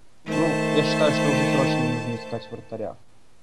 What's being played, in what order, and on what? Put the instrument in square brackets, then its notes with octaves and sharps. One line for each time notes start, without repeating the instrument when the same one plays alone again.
[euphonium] D#3 [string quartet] A3 C5 A5